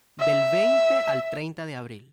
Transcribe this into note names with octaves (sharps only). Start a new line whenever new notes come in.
E5